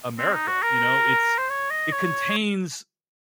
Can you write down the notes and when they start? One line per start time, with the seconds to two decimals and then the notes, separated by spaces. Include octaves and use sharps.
0.18 C4
0.33 D#4
0.47 F#4
0.62 A#4
1.38 C5
1.49 C#5
1.70 D#5
1.92 C#5